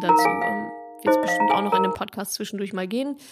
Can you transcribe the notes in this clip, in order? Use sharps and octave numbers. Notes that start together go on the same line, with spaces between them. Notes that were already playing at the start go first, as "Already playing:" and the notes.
Already playing: D#4
A#4 A#5
F5
G#4 G#5
F5
D#4 G#4 C5 D#5
D#5
F5
A#5
G#4 G#5
A#4 A#5